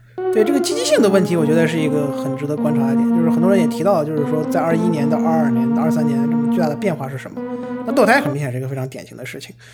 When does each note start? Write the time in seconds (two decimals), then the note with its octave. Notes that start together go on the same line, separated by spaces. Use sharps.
0.18 F#4
0.40 E4
0.45 F4
0.71 D4
0.98 G#3
1.38 A#3
1.78 C4
2.58 A#3
4.17 B3
4.44 C4
4.70 A3
4.97 A#3
7.37 B3
7.63 B3
7.90 C#4
8.16 D4